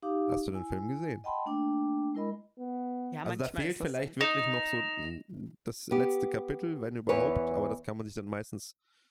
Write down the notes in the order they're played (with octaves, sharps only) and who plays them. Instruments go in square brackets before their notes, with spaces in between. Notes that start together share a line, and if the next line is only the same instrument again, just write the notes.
[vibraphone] D#4 G4 F5 D6
E4 G#5
D#5 F#5 G5 A5 B5 C6
A3 A#3 D4 G5 D6
G#3 E4 A#4 D#5 B5
[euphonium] B3
[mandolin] D#4 [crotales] A#6 E7 F7
[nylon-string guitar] B3 G4
E2 E3 B4 C#5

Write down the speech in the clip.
hast du den Film gesehen. Ja, also da fehlt vielleicht wirklich noch so mm, das letzte Kapitel, wenn überhaupt, aber das kann man sich dann meistens